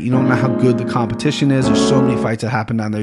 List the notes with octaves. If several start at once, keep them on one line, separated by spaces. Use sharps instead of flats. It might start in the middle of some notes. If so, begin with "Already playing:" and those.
A#2 F3 G#3 C4 D#4
C#2 C#3 F#3 A3 C#4